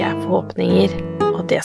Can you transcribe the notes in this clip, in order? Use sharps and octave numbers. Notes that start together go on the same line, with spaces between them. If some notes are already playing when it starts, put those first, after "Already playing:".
Already playing: G#2 D#3 A3 E4
F#2 E3 A3
G#4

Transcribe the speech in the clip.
jeg forhåpninger, og det